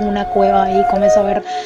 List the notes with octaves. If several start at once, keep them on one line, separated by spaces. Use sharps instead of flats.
F5
F5
D5
D#5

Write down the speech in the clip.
en una cueva y comienzo a ver